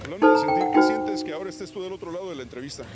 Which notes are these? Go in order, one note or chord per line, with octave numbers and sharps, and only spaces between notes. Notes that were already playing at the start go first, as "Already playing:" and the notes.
D#4 A4 C5 A5
A#5
G5
F#5
D#4 F#4 C5 G5